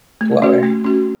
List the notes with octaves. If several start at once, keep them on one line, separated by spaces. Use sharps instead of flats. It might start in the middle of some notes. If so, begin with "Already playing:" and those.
A3
C#4 F#4
A3
C#4 F#4